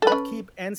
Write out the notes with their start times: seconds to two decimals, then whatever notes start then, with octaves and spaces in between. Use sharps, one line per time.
0.02 A4
0.07 B4
0.12 C#4